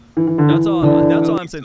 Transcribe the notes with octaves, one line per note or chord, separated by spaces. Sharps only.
E3
E3
D3
E3
D3 E3